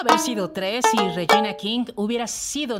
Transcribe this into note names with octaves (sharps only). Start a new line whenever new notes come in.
D#4 E4
A4
A#3 G#4
A4 D5 G#5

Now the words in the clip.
haber sido tres si Regina King hubiera sido